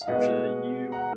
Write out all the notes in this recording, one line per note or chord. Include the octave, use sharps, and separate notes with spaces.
F5
B2 G#3 B3 D#5 F#5
F#5 A#5